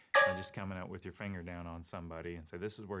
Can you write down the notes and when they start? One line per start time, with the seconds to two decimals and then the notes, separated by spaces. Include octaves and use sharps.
0.14 C#5 D5 G#5 D6 G#6 A#6